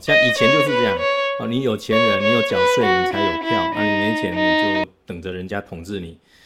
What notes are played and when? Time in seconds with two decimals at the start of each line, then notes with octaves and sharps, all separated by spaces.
0.08 D#5
0.39 C#5
0.70 B4
1.00 C#5
1.92 C#5
2.22 C#5
2.53 B4
2.83 F#4
3.14 E4
3.44 E4
3.75 D#4
4.35 D#4